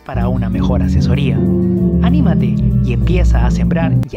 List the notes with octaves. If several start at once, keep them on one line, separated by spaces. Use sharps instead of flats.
B1 A2 F#3
D#2 C#3 F#3 A3 C#4
E2 C#3 F#3 B3
A2 F#3 A3 C4 F4
D2 C3 F3 A3
C3 E3 G#3
B1 B2 G3
A#1 A2 E3 G3
C2 C3 F3 A3
B2 G3 C4